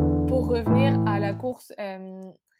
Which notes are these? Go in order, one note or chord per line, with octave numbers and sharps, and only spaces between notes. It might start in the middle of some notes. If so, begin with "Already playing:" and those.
Already playing: E2 D3
A2 E3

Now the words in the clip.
pour revenir à la course euh,